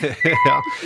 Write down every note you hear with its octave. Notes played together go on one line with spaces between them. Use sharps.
B6
C7
B5